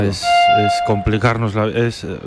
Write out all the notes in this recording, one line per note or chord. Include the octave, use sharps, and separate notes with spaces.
F5